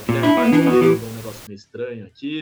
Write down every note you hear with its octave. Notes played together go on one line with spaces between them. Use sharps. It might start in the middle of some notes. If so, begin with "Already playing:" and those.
A#2
D4 E4
B3
A#3
E3 D4
C#4
B3 F#4
E3 G4